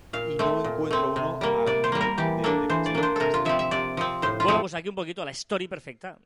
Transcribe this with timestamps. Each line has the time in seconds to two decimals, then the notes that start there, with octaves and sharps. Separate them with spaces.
0.13 A#2 F5
0.39 A3 C4
0.64 A#2
0.91 A3 C4
1.16 C3
1.41 G3 A#3
1.66 C3 D5
1.84 C5
1.92 G3 A#3
2.01 A#4
2.18 E3 G4
2.44 A#3 D4 A4
2.70 E3 C5
2.86 D5
2.95 A#3 D4
3.03 C5
3.16 C3 A4 A#4
3.34 F4
3.45 F3 C4 E5
3.59 E5
3.71 C3 D5
3.97 F3 C4
4.22 A2 C5
4.40 F4
4.48 F3 A3 C4